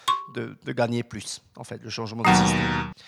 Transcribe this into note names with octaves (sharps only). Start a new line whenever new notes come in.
C6 C#6
D#2 B2 F#3 F#5 A#5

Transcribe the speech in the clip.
de, gagner plus, en fait, le changement de système.